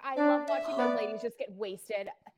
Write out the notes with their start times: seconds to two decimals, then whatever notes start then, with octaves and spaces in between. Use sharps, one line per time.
0.17 D4 D5
0.48 E5
0.78 B3 D5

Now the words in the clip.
I love watching those ladies just get wasted.